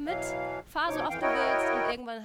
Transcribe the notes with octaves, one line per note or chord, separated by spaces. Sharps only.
B2 E3 F#3 F5
B2 F3 D#4 C#5 D6
F2 E3 F5 G5
E4 F#4 A#4 C#5 D#5 G5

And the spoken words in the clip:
mit, fahr so oft du willst und irgendwann